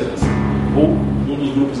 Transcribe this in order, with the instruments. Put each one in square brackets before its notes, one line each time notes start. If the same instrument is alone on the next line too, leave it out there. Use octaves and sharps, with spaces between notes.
[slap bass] C#2 G2 B2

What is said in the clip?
Herança, ou um dos grupos